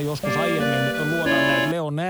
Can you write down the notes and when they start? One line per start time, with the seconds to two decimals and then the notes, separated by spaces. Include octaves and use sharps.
0.23 G3 A#3 D5
0.59 A#3 B4 D5
0.93 B4
1.25 C#4 E4 F4 C#5 D5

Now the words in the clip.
joskus aiemmin luodanneet Leo